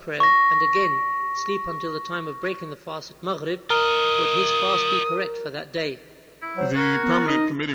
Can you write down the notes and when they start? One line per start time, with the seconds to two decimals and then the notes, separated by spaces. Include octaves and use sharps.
0.20 C#6 A#6
3.70 F4 A#4 D#5 D#6
6.42 E4
6.56 F#3 C5
6.76 F#4 A#4 G#6
7.03 B3
7.27 D#4 D#5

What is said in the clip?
prayer, and again sleep until the time of breaking the fast at Maghrib, would his fast be correct for that day? The permanent committee